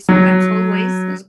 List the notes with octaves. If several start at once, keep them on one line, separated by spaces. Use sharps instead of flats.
F#3